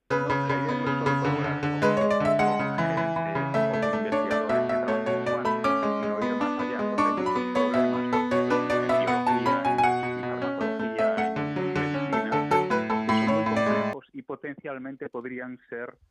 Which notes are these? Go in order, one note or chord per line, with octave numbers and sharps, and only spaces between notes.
C#3 B4
C#3
C#3
B3
C#3
C#3
D3
D3
D3
G#3 B4
C#5
G#3
D5
D3 E5
G#3 F#5
C#3
E3
E3
E3
C#3
A3 E5
A3
D5
A3
D4 C#5
A3 D5
B2 E5
B2 E5
A3 C#5
B2 C#5
B2 D5
A3 B5
C#4 D6
G#3
G#3
B3
D4
B3
G#3
D4 C#6
F#3
B5
B3
B3 C#5
B2 E5
B3
B3 A4
B2 C#5
D4 B4
B2 D5
B3 E5
B3 F#5
B2 A5
C#4 B5
B2 G#5
G#5
B2 F#5
B2
B2
C#4
A3
A3
A3 E5
A3 F#5
D3
F#3
D3
C#4
A3 A4
D3 A4
F#3 A4
A2 B4
A2 A4
A2
A2 C#5
A2
D5
G#3